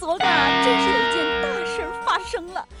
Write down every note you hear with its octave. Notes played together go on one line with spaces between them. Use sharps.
A#4 F#5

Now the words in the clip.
昨个啊，真是有一件大事儿发生了。